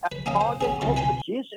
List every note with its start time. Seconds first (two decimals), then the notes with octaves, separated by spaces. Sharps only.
0.12 B4
0.26 A#3 C#4 D#5 F5
0.41 C5
0.61 B3 C#4 G#4
0.81 C2 E3 F4
0.97 B4 G#5 A#5 C6